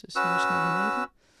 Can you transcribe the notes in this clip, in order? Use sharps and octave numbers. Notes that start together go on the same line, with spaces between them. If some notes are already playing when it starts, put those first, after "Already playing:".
C#4 F#4 B4 E6